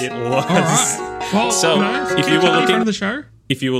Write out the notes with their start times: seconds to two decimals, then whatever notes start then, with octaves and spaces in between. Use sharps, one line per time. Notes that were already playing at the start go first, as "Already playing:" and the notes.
Already playing: G#4 F5
0.10 A#3
0.32 D#4 F#5
0.54 G#4 F#5
0.69 G#5
0.76 A#4 F#5
0.98 F#4
1.21 A#4 F#5 A#5
1.35 F5 G#5
1.43 F#3
1.50 A#5 C#6
1.65 F#4 B5 D#6
1.80 D#6 F#6
1.87 A#4
1.94 F6 G#6
2.09 F#3 G#6 B6
2.31 F#4 F6 G#6
2.53 A#3 D#6 F#6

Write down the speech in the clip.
It was. All right. Well, So, you know, if you were looking- friend of the show, If you were